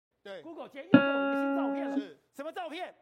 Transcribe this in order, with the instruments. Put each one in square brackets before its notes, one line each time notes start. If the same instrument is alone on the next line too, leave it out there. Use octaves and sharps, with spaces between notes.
[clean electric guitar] C#4